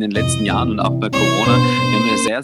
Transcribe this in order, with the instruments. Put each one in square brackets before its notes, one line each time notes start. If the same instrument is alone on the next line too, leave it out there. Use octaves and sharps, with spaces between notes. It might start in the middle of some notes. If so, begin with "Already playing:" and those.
[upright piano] F2 C3 E3 G3 [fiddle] D#5
[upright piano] F2 C3 E3 G3
C3 E3 G3
[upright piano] C3 E3 G3 [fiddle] C#5
[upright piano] B2 G3 B3 D4 [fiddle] C5
[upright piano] B2 G3 B3 D4
A#3 C#4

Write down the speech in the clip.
den letzten Jahren und auch bei Corona. Wir haben ja sehr,